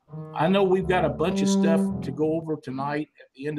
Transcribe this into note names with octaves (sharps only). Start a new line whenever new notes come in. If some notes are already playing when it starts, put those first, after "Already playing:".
D#3
D2
G3
F1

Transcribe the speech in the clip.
I know we've got a bunch of stuff to go over tonight at the end